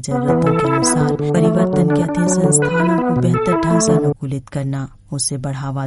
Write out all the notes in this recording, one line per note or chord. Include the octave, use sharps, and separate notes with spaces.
B3
E3
A4
E4
B3
D3
D3
A3
F#3
D3
D4
D4
F#3
D3
B4
E4
B3
B2
A4
E4
A3
D3